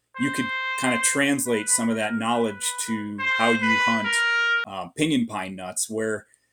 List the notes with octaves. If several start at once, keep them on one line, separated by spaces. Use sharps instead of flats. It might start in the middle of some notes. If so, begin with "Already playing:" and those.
C5
B4
A#4
B4
C5
B4
A#4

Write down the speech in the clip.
you could kind of translate some of that knowledge to how you hunt um, pinyon pine nuts, where